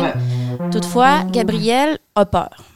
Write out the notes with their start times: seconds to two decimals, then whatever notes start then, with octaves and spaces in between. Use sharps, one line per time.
0.14 B2
0.59 F3
1.05 F#3